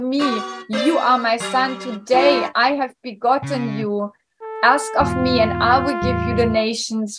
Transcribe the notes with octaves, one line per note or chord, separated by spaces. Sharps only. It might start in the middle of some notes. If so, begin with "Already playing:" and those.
A#3 F#4
B3 D5
F#3
G2 A3 F4
C#3
A4
E2 G#2 B2 F4
E2 A2 G3